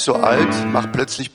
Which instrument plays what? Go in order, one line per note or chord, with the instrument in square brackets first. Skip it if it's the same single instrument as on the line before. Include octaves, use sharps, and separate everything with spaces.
[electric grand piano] A#3
A2
G2
A2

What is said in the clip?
so alt, macht plötzlich